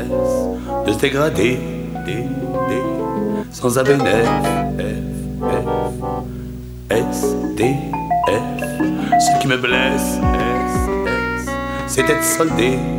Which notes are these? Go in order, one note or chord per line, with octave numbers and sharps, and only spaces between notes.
F#2 C5
C#4 F4
F#5
C#3
C4
F#4
C5
C4
E4
A4
G#3
G#3
G#3 C4 F5
A#4 C5 G5
A#3 D4 E4 G#4 D#5
E4 A4 B4 D5 F5
F5
D2 B2 B3 C4 G4 A4
G#3 B3 D4 G4 A#4
B3 C4 D4 G4
G#4
D#4
G5
A5
F5
B5
D5
D#4
C#4
F5
F5
F#4
G3
A#4
C#4
E4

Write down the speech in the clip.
de se dégrader, sans ABNF, F, F, S, D, F. Ce qui me blesse, S, S, c'est être soldé,